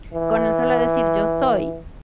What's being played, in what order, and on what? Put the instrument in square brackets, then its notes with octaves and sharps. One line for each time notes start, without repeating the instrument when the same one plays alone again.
[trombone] E3